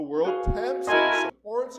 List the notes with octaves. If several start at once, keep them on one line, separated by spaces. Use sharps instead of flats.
F#4 G#4 F5
E4 F#4 A4 A#4 D#5 G#5 A5 C6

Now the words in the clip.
world tempts and supports